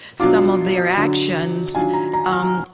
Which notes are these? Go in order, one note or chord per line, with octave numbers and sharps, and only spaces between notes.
B2 F#3 D4 F4 D6
D3 F#3 D4
D#3 F#3 D4 F4 G#5
A#5
A#5
F6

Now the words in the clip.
some of their actions um,